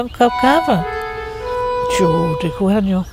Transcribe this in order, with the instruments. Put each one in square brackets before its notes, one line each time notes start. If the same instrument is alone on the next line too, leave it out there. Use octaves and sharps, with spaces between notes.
[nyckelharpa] F#5 B5
G#4 A4
B4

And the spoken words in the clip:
en kop kaffe. Jo, det kunne han jo.